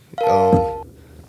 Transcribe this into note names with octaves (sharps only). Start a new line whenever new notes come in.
A#4 F5 A5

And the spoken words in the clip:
um,